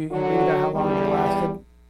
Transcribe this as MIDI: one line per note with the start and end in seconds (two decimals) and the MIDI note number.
0.12 0.68 50
0.12 0.68 54
0.12 0.68 66
0.74 1.53 40
0.74 1.53 55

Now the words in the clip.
you read about how long they lasted.